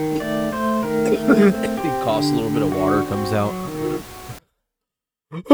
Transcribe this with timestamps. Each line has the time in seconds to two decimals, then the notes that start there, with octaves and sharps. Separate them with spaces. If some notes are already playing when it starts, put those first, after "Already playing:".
Already playing: D#3
0.20 A3 D5
0.52 A3 C5
0.83 D#3 A#4
1.15 A3
1.47 C4
1.77 C4 G4
2.09 D3
2.40 D3
2.72 D3 F#4
3.04 C4
3.36 F#3
3.67 D#3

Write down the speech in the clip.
he coughs a little bit of water comes out.